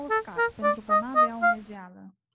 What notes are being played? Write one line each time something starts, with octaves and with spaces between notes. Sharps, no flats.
A4
A#4
D5
D#5
D#5
F5